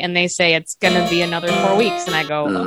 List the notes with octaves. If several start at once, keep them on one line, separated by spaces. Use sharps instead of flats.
C#2 A2 D4 F#4 F5 B5
C#5 D5
D#4
D3 E3 F3 G3 B3
D#4 F4
F#4 A4 C#5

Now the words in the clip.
And they say it's going to be another four weeks. And I go mm.